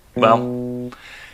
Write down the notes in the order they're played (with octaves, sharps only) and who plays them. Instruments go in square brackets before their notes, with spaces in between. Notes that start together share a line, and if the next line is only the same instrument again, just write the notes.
[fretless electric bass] B2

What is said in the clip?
Well,